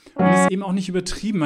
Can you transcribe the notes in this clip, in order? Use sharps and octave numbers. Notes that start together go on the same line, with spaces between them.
F#3 C#4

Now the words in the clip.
und ist eben auch nicht übertrieben.